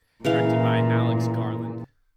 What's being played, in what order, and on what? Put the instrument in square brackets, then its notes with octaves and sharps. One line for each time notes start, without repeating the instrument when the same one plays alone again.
[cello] A#2 [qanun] C#3 E3 F5